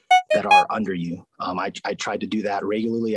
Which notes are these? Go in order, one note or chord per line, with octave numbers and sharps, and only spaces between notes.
F#5
D#5
G#5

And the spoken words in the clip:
that are under you. Um, I, I tried to do that regularly.